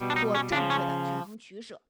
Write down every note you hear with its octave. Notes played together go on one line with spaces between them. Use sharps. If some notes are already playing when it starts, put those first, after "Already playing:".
Already playing: B2 G3
D4
D#4
C#4
C#3 F3 D4
C#4